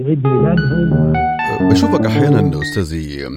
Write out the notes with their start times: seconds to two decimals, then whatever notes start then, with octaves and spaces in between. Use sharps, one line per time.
0.25 G#4
0.39 C#2
0.57 F#6
0.72 C#2
0.91 D#2
1.14 F#5
1.39 A5
1.60 F#2
1.83 D4
1.99 A2
2.15 D3
2.62 A#6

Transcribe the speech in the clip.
عيد ميلادهم و بشوفك أحيانا أستاذي